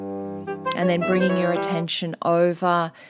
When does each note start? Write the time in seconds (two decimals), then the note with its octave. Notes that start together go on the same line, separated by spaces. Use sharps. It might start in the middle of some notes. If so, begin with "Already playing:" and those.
Already playing: G2
0.19 E3
0.46 G2 G4
0.65 C5
0.73 G2
0.82 C#5
1.00 E2 E5
1.10 C#5
1.20 C5
1.28 E3 C#5
1.55 G3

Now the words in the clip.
And then bringing your attention over